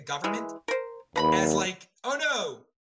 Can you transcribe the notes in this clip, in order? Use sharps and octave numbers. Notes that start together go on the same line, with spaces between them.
E3 G#3
A#4 C5
D#2 B4 A#5 B5